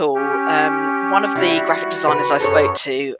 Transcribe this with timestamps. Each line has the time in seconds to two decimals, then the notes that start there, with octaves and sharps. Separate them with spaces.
0.15 C#4 G4
1.35 G3 E4 F#4
2.08 F#4 B4
2.40 F#2 A4 C5 C#5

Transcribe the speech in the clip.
all. Um, one of the graphic designers I spoke to,